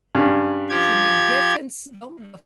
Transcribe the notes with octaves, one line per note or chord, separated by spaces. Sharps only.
G2 C#3
F3 G4 G#6